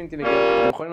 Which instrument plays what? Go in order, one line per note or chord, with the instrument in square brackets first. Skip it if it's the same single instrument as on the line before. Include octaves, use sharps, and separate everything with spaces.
[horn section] A#2 G3 A#3 C#4